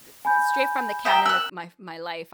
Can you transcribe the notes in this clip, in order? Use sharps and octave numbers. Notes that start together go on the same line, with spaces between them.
G#5 B5 G6
E5 G5 A#5 D#6 E7 G7
E6 F#6 F#7